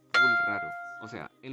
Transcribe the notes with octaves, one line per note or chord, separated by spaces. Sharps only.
F5